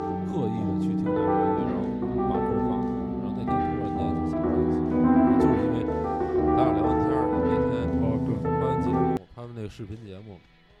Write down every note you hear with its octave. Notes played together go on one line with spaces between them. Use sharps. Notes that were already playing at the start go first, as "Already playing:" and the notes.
Already playing: F#2 D#3 G4 A4
F#2 D#3
F#2 D#3
F#2 D#3 B4
A4
G4
A4
C2 B2
C2 B2 F#4
G4
A4
C2 B2 A4
C2 B2
E2 D#3 G4
E2 D#3
E4
E2 D#3 F#4
E2 D#3 B3
C4
E4
F#4
D#2 D#3 A4
B4
B4
D#2 D#3 A4
G4
F#4
D#2 D#3 F#4
G4
E4
G4
D#2 D#3 A4
A4
A4
B4
E2 C3 E3 B4
A4
B4
E2 C3 E3
E2 C3 E3
A4
A4
E2 C3 E3
F#4
G4